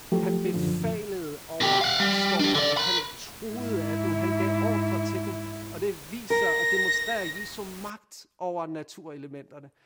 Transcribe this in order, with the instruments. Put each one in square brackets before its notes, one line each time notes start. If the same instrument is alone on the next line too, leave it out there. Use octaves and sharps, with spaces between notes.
[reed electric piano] F3 F#3 A3 G4
F#2 A2 D3 F3
[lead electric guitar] B2 G4
F5 F#5
G3
D4 G4
D3 D5
A#4 B5
[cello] G#2 E4
[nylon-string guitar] A#4 [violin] A#6